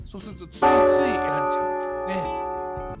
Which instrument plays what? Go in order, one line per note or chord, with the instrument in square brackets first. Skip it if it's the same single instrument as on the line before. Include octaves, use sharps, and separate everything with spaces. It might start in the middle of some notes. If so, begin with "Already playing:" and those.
[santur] F#3 D4 G#4